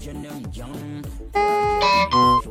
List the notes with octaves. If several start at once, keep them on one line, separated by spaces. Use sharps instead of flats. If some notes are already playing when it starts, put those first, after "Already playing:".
G#4
D5 B5
B2 C6